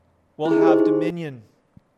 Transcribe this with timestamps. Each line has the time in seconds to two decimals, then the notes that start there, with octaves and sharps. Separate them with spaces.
0.45 E4
0.51 G#4
0.56 D#4
0.62 G4
0.67 C5